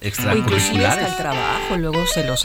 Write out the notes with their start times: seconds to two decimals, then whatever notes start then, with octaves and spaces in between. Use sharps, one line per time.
0.19 B2
0.51 G3 D4
0.75 F#4
1.32 G4 A4
1.95 B4
2.12 D#5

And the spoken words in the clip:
extracurriculares. O inclusive hasta el trabajo, luego se los